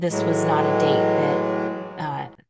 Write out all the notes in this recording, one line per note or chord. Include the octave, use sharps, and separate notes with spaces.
A2 E3 F#3 G#3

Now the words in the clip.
this was not a date that uh,